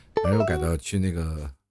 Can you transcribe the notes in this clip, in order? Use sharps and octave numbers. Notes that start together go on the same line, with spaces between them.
A4
D5
A#4
E5
F#4